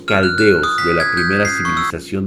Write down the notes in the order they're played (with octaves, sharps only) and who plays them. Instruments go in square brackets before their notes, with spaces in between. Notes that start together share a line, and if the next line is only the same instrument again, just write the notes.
[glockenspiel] F6
F#6
F#6
D#6
B6
G#6
G6
C7
C#6
E6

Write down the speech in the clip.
caldeos de la primera civilización